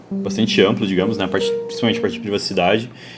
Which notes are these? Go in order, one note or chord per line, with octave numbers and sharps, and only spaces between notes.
G3
G3
A#4
A#4
A#3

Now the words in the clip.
bastante amplo, digamos, né? parte, principalmente a parte de privacidade.